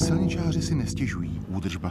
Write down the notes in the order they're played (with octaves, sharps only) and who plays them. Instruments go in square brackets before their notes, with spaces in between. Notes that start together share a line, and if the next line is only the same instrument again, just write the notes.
[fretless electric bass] G#1 F2 E3